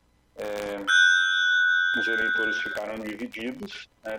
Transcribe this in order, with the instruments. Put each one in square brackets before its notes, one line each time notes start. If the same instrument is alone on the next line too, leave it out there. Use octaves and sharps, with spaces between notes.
[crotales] E6 F#6 G6